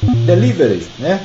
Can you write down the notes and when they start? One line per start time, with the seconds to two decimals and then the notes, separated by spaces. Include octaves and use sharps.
0.03 G#2
0.08 B3
0.13 A#2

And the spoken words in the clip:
Delivery, né?